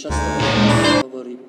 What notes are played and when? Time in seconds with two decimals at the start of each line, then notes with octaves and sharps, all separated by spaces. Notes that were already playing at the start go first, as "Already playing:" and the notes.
0.10 D2 G#2
0.40 A#2 C#5
0.57 E2 G#3
0.69 E3 D4
0.85 C5